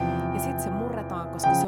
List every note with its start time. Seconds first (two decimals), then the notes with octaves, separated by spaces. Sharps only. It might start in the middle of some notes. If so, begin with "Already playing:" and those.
Already playing: E2 C3 F3 G5
1.44 C#3 F3 G5